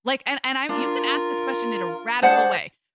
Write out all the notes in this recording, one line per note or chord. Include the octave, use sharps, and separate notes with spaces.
D4 F4 A#4
D4 G#4 C5 F#5 A5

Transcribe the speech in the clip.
Like and, and I you can ask this question in a radical way.